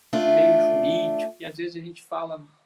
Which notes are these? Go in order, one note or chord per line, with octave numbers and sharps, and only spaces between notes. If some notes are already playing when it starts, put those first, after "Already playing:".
A3 D4 F4